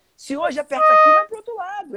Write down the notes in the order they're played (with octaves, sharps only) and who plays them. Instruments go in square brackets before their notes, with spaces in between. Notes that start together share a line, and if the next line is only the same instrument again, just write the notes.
[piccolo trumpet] D#5